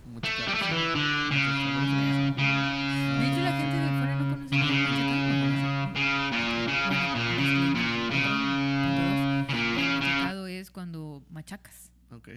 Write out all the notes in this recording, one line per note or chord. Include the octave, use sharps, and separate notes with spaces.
A3
G3
A3
G3
E3
D3
C#3
C#3
C#3
D3
C#3
C#3
A#2
C#3
C#3
A#2
C#3
A#2
C#3
C#3
A#2
C#3
C#3